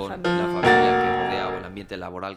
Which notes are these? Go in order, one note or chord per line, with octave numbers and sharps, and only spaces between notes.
F3
F1 A#3 F#4 A6